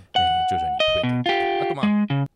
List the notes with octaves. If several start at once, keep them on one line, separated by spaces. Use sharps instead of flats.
F#5
D#5
B2
F4 G4
G#3
C#3